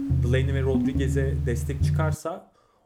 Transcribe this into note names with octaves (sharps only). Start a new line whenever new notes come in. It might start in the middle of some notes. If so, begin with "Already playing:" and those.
Already playing: C#4
E2 C3
B3
C4
D#2 C#3 C#4
F2 D3